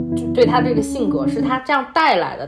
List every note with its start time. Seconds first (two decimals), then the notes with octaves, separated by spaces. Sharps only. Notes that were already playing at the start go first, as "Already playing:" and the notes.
Already playing: F#2 C#3 E3 B3 E4
0.12 F#2 E4
0.45 C#3 E3 D4
0.77 D2 C#4
0.99 D4
1.10 C#3 E3
1.21 C#4
1.42 C4